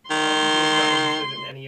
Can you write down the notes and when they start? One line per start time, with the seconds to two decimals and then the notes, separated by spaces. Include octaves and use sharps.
0.10 D#3 C6